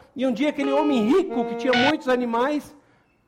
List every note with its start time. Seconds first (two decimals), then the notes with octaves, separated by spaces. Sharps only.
0.62 G#4
1.29 A#3
1.74 D#3 F#5